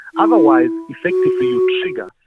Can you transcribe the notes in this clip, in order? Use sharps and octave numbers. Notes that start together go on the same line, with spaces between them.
E4
F#4
F#4